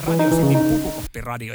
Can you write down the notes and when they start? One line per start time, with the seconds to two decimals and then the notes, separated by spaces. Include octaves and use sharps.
0.08 E3
0.19 D#4
0.31 E3
0.43 C#3
0.55 D#4